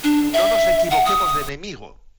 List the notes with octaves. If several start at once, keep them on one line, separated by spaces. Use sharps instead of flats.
D4
E5
F#5
D#6